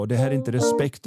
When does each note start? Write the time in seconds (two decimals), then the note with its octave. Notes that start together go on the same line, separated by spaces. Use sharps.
0.18 C4
0.58 A#3 D4 A#4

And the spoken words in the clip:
och det här är inte respekt